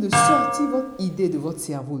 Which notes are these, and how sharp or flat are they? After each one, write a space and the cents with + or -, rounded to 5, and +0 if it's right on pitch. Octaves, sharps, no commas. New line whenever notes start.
A#3 +25 C#5 -45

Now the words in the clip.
de sortir votre idée de votre cerveau,